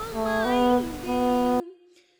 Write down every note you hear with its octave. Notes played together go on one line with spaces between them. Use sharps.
A3
B3
B3